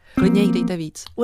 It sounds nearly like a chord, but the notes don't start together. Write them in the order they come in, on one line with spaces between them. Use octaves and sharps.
C4 F3 A#3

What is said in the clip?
klidně jich dejte víc.